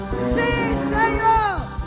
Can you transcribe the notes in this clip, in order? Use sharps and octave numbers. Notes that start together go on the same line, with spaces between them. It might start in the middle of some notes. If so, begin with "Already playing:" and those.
Already playing: G3
B2 B3
G2
C#3 G3
C#4
G#4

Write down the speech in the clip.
Sim, Senhor,